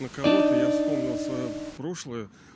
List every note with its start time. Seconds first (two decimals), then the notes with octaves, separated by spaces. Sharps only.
0.24 D4 D#4 D5